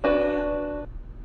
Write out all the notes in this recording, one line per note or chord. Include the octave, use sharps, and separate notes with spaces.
D4 F#4 B4